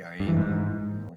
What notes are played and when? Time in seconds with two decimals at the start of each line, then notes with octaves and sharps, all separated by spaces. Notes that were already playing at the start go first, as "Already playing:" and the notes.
0.20 G2
0.28 E3
0.37 G#2